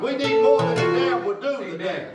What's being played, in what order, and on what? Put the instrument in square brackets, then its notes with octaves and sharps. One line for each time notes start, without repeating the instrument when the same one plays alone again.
[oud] A4
E3
F4 F#4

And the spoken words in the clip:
We need more than a dab will do today.